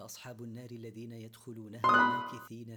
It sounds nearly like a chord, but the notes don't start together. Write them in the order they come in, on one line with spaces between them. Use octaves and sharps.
C6 D#6 F#6 B5